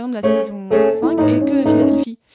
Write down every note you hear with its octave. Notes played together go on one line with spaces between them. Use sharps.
A3 C#4 G#4 C#5
A3 C#4 G#4 A4 C#5
E4
A2 E3 A3 D#4
C#4
A2 E3 A3 D#4
C#4